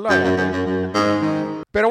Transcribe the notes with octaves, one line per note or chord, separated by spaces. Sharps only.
F#2
F#2
F#2
F#2
F#2
G#2
D#3